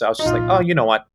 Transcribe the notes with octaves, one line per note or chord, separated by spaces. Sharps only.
D#4
C2 A#2 F3 A#3 F4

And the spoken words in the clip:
So I was just like, oh, you know what?